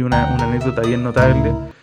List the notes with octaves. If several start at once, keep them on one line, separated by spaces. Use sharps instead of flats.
D2 F#5 G5 A#5
A#4
E5
D5 D#6
C#2 A2 C3 E4 A#4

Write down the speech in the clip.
una, anécdota bien notable.